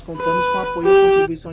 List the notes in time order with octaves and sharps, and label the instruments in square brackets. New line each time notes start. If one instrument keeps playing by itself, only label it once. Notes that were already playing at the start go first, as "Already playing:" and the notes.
[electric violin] B4
G4